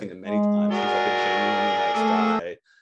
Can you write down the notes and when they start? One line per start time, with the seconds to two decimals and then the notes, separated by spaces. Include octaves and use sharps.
0.23 G#3
0.71 F#4 G#4 A#4 D5
1.94 A3 A#3 G#4 A4